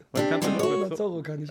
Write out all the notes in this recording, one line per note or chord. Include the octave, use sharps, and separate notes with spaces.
C4 D4 G4
G3 G#3 B3 C4 B4 D#5
F#4 C#5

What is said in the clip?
Wann kannst du Lorena Lorena Zorro kann ich.